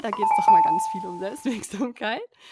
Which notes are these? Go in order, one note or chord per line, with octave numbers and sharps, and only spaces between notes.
B5
A5
G#5
A5
A5